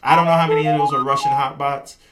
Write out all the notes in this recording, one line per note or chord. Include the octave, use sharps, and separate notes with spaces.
B5
E5
A4
F5
G#5
D#6
C#6
G#5